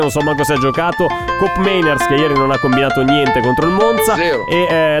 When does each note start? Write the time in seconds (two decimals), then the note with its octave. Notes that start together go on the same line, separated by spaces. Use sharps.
0.02 E5
0.20 A5
0.38 A5
0.56 D6
0.74 D6
0.92 A5
1.10 F4
1.28 C5
1.46 F4
1.64 G#4
1.82 C5
2.00 F4
2.18 D5
2.36 C6
2.54 D5
2.72 F5
2.90 F5
3.08 F5
3.26 A4
3.44 A5
3.62 D5
3.80 D5
3.97 A4
4.15 A5
4.33 B5
4.52 B5
4.70 B5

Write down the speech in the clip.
non so manco se ha giocato, Cop Mainers che ieri non ha combinato niente contro il Monza Zero. e eh,